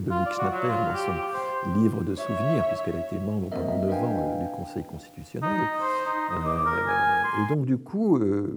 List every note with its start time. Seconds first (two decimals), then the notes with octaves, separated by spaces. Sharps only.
0.11 F4
0.26 D5
0.38 F#4
0.52 F#3
0.69 F4
0.94 G4
1.10 G4
1.34 C5
2.16 C#5 E5
3.52 F3 A#3 C4 A#4 D#5 E5
3.89 D4 B4 D#5 F5 G5 G#5
5.42 D#4
5.82 C5
6.06 D#4
6.29 D#5
6.45 D6
6.66 A#4
6.88 G#5
7.24 C6